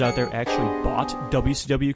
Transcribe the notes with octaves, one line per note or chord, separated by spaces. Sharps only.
F#3 G#4 C#7
B3 D4 G4 G#4 C5 D#5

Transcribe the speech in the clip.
out there actually bought WCW